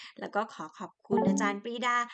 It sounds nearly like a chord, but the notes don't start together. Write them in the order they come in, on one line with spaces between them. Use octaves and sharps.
A#3 A4 C#4 G3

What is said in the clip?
แล้วก็ขอขอบคุณอาจารย์ปรีดา